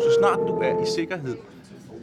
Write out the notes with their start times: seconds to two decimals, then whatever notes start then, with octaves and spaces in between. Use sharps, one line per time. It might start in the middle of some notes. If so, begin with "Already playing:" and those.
Already playing: C2 B2 G3 A#4
0.29 E2 C3 F3 G#3 A4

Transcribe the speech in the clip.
Så snart du er i sikkerhed,